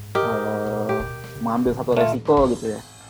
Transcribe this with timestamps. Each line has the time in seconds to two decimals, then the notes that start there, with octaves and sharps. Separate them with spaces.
0.15 G4 A#4 D#5
0.89 G4
1.97 A3 F4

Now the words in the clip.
eh, mengambil satu resiko gitu ya.